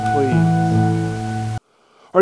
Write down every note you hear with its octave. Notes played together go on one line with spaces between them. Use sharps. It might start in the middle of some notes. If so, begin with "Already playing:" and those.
Already playing: A2 F#5
E3
A2